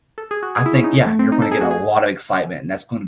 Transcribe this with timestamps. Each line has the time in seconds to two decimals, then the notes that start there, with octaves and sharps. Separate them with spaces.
0.18 A4
0.31 G#4
0.43 F#4
0.55 G#4
0.66 E4
0.75 C#4
0.84 D#4
0.94 C#4
1.06 A3
1.19 C4
1.32 D#4
1.42 A4
1.52 G#4
1.61 F#4
1.71 G#4